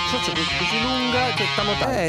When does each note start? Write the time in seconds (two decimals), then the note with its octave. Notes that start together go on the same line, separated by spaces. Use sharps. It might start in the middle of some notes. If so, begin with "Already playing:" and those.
Already playing: F3
0.36 F3
0.48 C#3
0.59 F3
0.71 D#3
1.38 C#3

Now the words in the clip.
Cioccia così lunga, cioè tamotare.